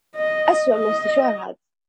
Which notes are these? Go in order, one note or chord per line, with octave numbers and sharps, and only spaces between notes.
D#5
D#5